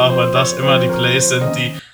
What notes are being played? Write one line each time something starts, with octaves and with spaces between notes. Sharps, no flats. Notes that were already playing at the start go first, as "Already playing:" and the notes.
Already playing: F3 C4
C5
C#5
F3 C4 C5
A#4
C5
D#3 A#3 C#4 D#5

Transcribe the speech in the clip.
auch wenn das immer die Plays sind, die